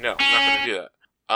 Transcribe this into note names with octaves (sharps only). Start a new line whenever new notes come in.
C#4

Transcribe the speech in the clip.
No, I'm not going to do that.